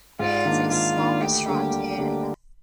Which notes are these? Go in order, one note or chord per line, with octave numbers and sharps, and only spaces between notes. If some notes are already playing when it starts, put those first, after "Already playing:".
G#2 F4
D#3 A#3 D4
G#2 F4
D#3 A#3 D4
D2 G4
D3 G3 A#3 D4
D2
D3 G3 A#3 D4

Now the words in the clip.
is a small restaurant in